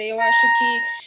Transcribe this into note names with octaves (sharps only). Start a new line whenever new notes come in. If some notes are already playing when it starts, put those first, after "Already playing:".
A#5